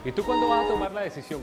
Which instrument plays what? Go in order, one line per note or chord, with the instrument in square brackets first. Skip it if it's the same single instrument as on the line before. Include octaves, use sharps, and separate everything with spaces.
[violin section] B3 D#4 G#4 A#5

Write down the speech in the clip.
¿Y tú cuándo vas a tomar la decisión?